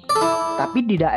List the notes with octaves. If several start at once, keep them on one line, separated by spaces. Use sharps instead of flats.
D5
A4
E4